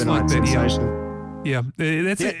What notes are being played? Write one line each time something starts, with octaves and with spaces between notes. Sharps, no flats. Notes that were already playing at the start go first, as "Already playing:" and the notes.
Already playing: D#3
D#2 C6
C4
G#3